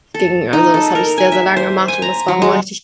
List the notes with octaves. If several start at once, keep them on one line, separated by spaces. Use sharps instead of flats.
A4
D#4
A4
A#4
G#5
E5
C5
G#5
A#5
F#3
G#3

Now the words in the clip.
ging, also das habe ich sehr, sehr lange gemacht und das war auch immer richtig